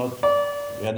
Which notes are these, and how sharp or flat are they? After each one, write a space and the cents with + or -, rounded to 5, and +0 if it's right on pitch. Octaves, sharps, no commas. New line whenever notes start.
D5 -25